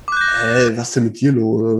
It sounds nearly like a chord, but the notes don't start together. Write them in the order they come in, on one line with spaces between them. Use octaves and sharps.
D6 F#6 G6 A#6